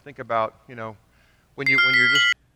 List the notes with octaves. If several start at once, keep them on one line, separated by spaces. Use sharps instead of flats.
C7
F6
B6
F#7